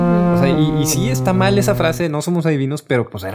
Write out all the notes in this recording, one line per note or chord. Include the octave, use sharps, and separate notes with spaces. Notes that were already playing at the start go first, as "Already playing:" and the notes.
Already playing: F3
D#3
C3
B2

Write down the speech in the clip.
O sea, y, y, sí está mal esa frase, no somos adivinos, pero pues es